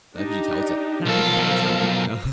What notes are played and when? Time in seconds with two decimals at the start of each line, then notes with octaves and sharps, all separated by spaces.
0.15 D4 D#4 G4
1.06 B1 F3 A4 A#4 F5